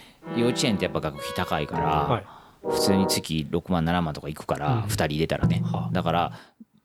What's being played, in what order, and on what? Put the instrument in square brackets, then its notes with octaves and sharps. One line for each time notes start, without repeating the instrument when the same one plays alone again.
[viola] E3 G3
B4 C#5
[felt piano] E1 A#5 [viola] A4
[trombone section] G#2 B2 D#3 G3 A#4
[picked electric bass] A#2 E3 F#3